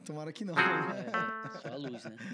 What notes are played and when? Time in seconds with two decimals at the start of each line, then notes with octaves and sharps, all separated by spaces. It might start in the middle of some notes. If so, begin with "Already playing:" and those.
0.56 C#3 F3 F#3 C4 F#4 G#4
1.14 A3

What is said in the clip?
Tomara que não, né? É, é, só a luz, né?